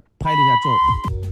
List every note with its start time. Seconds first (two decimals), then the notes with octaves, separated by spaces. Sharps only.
0.25 B5
0.63 C6